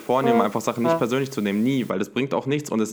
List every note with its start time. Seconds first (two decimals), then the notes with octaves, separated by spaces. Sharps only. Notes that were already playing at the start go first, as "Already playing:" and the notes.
0.24 A#3
0.84 E3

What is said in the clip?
vornehme, einfach Sachen nicht persönlich zu nehmen, nie, weil das bringt auch nichts und es